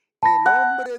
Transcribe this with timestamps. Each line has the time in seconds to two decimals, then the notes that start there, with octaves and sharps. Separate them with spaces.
0.23 A5 B5 A#6
0.46 F#5